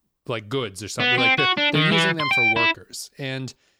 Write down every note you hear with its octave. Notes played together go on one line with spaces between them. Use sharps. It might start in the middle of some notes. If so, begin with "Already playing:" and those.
B3
C4
F#4
D4
D#3
E3
C6
G5
E4